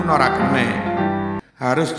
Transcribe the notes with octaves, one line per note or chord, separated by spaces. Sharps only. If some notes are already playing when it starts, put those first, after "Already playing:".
Already playing: E2 E3 G3
F4
G4
G2 F3 G#3 F4
F4
G2 E3 G3 G4